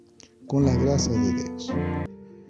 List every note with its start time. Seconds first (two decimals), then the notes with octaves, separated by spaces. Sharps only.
0.58 E2 B2 F#3
1.13 B3
1.69 F2 D3 F3 C4